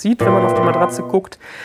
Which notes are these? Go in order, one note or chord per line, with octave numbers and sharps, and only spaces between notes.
A#2 B4 E5 G5 C6
A#2
B2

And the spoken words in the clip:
sieht, wenn man auf die Matratze guckt.